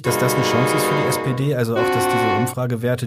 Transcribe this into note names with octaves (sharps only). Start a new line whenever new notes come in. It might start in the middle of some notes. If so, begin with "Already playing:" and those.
G3 A#3 B3 D#4 F#4 G#4
C4 D4 F4 F#4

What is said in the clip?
dass das eine Chance ist für die SPD? Also auch, dass diese Umfragewerte,